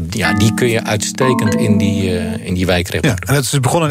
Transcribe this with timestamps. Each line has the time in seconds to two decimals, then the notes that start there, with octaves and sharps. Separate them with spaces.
0.25 F#3 A3 D#4
1.22 A3 A#3 C#4 C6
1.46 E3 B4